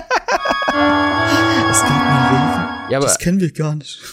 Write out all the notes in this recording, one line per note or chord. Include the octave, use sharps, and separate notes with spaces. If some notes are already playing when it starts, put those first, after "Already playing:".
C#6 D#6 G#6
E2 G2 D4 F6
A2 E4
A#3 B3 C#4